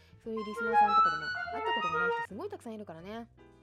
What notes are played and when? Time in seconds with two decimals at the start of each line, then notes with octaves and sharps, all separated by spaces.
0.37 C6
0.56 A#4
0.72 G#5
0.87 E6
1.04 F#6
1.21 F#6
1.36 F5
1.52 A4
1.64 A#5
1.81 D#6
1.93 A#4
2.10 A#5